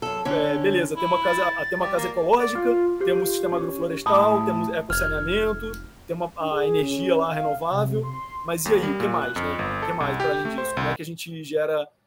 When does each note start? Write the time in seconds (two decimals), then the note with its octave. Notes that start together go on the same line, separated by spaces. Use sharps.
0.02 F#2 A4
0.25 D3 C#4
0.97 E4
1.25 A6
1.78 G3
1.97 A#3
2.40 D5
2.55 F4
3.00 F4 G4 C5
3.52 C#4
4.06 A2 A5 B5 D#6
4.90 F1 F6 G#6
6.40 D4
6.51 G#4
6.83 C#4
7.27 F5
7.70 C3
8.04 C6
8.65 D#2
8.83 G3
9.00 A#2
9.22 F#6
9.36 F2
9.59 G1
9.82 A4
10.00 C2
10.20 G4
10.45 A3
10.58 C5
10.77 C2